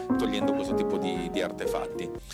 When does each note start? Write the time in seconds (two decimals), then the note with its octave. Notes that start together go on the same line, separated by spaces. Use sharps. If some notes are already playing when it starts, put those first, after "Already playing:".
Already playing: F#4
0.10 C4
0.41 C#4
0.71 G#3
1.02 F#3
1.34 D#4
1.65 A#4
1.95 F4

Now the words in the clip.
togliendo questo tipo di, di artefatti.